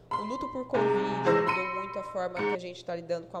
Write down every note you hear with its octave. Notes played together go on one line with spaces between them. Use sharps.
B5 C6
G#2 C3 G#3
A1 E3 G#3 C5 E6 A#6
B5 C6 C#7 D#7
G#2 C#7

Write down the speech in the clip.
O luto por Covid mudou muito a forma que a gente está lidando com a